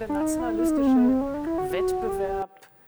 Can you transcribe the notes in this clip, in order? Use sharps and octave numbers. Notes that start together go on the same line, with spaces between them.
D4
D#4
E4
E4
D#4
C#4
C4
B3
C4
C#4
D4
E4
F#4
F#4
G4